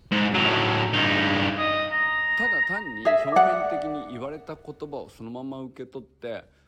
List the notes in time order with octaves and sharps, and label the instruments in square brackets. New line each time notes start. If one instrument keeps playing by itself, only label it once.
[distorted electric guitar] G#2
A2 F#3
G2 D#4
[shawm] D#5
A#5
[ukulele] G#4 E5
G#4 D5 F#5